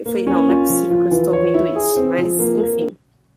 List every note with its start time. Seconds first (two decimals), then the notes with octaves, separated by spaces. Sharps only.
0.06 A#3
0.27 C#4
0.48 F4
0.69 F3
0.90 F4
1.11 E3
1.33 C#5
1.54 E4
1.75 G#4
1.96 C4
2.18 F3
2.39 A#3
2.60 A#3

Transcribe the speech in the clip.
Eu falei, não, não é possível que eu estou vendo isso. Mas, enfim.